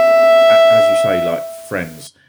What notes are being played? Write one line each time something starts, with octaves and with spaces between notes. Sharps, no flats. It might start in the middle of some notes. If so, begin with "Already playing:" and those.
Already playing: E5